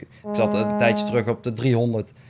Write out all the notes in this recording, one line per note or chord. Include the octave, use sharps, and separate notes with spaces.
G#3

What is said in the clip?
Ik zat een tijdje terug op de 300